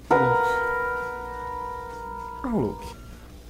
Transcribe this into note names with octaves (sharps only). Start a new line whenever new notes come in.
A#4 B4 F#5